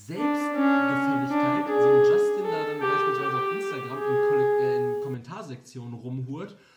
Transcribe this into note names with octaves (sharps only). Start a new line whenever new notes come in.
D4
C#4
D4
G#4
A4
G4
G4
G#4